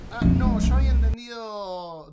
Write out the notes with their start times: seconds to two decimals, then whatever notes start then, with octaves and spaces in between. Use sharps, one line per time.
0.22 F2 C4
0.43 F3 G#3
0.63 C2